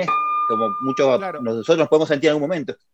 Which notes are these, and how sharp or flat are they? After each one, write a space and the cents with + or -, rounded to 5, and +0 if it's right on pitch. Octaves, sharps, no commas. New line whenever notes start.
D6 +45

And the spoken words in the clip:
es, como muchos nosotros nos podemos sentir en algún momento.